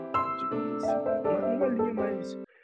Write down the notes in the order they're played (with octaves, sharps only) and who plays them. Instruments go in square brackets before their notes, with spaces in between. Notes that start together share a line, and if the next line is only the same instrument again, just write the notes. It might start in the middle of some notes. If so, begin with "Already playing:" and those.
Already playing: [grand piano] E3 C4 E4 G4
[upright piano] C6 E6
[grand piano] C3 A3 D4 A4
[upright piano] E5
D5 G5
C5 E5
[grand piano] G3 D4 G4 [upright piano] A4 D5
[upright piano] C5 E5
G4 C5
A4
[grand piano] G3 C4 A4 [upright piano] G4 C5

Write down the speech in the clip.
digamos assim, né? numa, numa linha mais